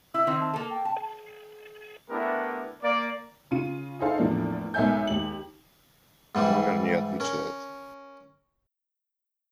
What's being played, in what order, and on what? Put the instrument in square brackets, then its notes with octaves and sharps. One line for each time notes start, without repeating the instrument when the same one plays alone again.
[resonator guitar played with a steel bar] E4 [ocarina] E6
[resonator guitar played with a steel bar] D#3 C4 E4
[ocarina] A5
[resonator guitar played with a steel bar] A#3 A4
[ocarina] G5
[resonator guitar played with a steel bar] A5
[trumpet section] A3 B3 D4 E4 G4 A#4
A#3 D5
[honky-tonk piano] C#3 F4 D#7
D#4 E4 G#4 A4 C5 F5
E2 A2 F3 A#3 D4
B1 G#2 A#4 E5 G#5 G6
D#2 G#3 F#7
[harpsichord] G#2 E3 G3
C#4 A#4